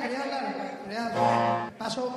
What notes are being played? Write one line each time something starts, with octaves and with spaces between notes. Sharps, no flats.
A#2 F3 G#3 C5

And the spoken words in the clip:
¿Querías hablar? ¿Querías- Paso,